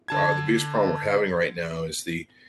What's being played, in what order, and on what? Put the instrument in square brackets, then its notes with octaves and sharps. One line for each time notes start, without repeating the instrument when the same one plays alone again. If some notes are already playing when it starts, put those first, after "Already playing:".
[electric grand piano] D3 A5 G#6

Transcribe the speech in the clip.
Wow, the biggest problem we're having right now is the